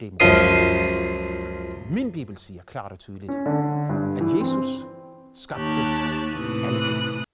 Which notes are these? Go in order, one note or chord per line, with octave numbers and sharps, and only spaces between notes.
C#2 F#2 F3 F5 D#6
C#4
D3
G2
E3
C4
D#2 G4 C#5 A5 F#6
A2 C3 E3 D#6 F#6